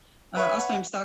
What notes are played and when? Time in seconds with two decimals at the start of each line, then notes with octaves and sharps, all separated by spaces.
0.37 B4 C#5 E5
0.57 F#5